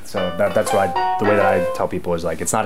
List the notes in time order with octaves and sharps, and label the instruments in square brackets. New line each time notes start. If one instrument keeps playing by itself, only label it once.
[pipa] B3 D5
F#4 D5
C5 F#5 G5
[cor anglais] F#4 [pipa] A#5
[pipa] F#3 C#4 F#4 [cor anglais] E4
[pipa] A#3 B4 [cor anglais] C5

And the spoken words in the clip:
So that, that's what I, the way that I tell people is like, it's not